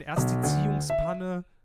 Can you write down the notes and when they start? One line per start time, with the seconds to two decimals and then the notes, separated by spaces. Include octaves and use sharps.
0.17 B1
0.43 D2
0.90 E5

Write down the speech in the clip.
erst die Ziehungspanne